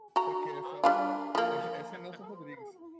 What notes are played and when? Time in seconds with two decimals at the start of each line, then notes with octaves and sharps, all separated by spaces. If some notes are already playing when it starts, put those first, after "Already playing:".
0.16 F#4 A#5
0.84 G3 D4 F4
1.35 F3 A#3